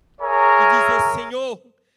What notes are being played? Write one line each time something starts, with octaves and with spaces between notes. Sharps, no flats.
G#4 A#4 C#5 E5 G#5 A#5